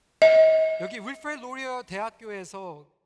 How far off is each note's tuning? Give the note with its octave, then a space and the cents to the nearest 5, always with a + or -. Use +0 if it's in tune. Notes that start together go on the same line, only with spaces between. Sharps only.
D#5 +40